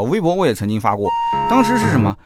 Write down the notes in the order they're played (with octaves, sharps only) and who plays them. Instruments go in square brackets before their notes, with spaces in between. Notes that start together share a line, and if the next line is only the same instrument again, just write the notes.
[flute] A#5
[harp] C#2
C2 G#2 D#3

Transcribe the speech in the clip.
微博我也曾经发过，当时是什么？